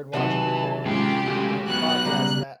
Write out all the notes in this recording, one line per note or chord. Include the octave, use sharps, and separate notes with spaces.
C3 D#3 F#3 B4 E5 A5
G#3 C#4 F4 G4
G#3 A3 C#4 F#4
F#3 B3 F#6
C#3 G3 A#5